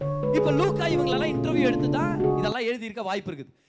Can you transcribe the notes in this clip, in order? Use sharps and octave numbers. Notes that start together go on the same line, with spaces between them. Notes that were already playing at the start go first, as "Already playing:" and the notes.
D3 C#5
G#3 B4
G#4
D3 A4
G#3 G#4
B2 F4
A3 G#4
B2 C#4
F4
A3 D4
C#3 D4
G#3
F#4
C#3 G#4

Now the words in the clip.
இப்போ லூக்கா இவங்களெல்லாம் இன்டர்வியூ எடுத்து தான் இதெல்லாம் எழுதியிருக்க வாய்ப்பு இருக்குது.